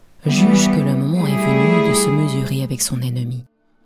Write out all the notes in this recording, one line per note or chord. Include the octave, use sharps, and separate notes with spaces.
E3 G3 B3
G3 A3 E4 G#4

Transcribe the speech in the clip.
juge que le moment est venu de se mesurer avec son ennemi.